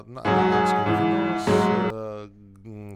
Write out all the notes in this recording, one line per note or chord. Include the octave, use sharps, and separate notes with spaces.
G#2 F#3 G#4
F#4
G#4
G#2 E3
G#2 F#3 G#3